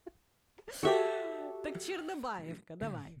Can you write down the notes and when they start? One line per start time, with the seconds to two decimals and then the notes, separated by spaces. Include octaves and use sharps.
0.83 F#4 G4 A4 E5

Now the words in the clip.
Так Чорнобаївка, давай.